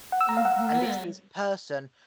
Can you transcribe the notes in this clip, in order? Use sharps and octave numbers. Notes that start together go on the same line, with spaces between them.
F#5
E6
A#5
F5
F#5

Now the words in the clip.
mm-hmm. and it's this person